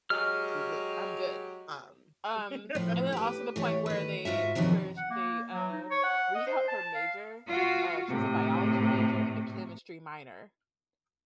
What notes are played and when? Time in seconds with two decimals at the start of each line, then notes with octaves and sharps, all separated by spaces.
0.10 F#3 G#3 G4 F6
2.75 A2 F3
3.12 G4 B4
3.56 E3 A3 G4 C#5
3.86 D#3 B4
4.25 G#2 F4 F#4 E5
4.55 F#2 C3 D#3 F3 F#3
4.97 F#5
5.10 A#3
5.53 F#3
5.72 D#4
5.90 C#5
6.03 F#5
6.35 D#5
6.47 C5
6.68 A5
6.95 F5
7.47 F4 F#4
8.08 A2 C3